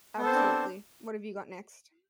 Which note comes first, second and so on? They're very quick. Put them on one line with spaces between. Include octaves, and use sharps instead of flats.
B3 A4 C5 C4 D4